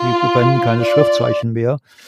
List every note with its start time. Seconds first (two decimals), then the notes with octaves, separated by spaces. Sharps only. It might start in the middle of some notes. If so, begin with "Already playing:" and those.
Already playing: F4
0.42 F4
0.82 D5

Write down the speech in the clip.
Die verwenden keine Schriftzeichen mehr.